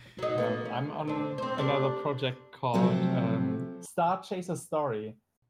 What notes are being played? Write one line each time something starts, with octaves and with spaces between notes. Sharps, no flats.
F#3 D#4
A#3 B3
C#4
C4 D4
C4 C5
D4 G4 A#4
C3 F3 F#3 A3 C4